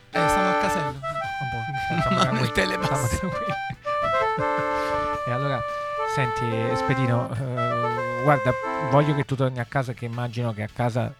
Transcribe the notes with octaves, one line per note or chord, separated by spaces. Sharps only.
D4 A4 G5
A5
E5
E5
G5
G5
E5
D4 A4 D5
C5
D5
G5
D5
E5
C5
A4
D4 A4 C5
D5
A4
C4 A4 C5
A4
C5
E5
D5
A4
C5
C4 E4 A4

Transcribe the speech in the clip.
Eh, stanno al casello. Vabbè, Non stiamo hanno tranquilli, stiamo tranquilli. e allora, senti, Espedino, eh, guarda, voglio che tu torni a casa, che immagino che a casa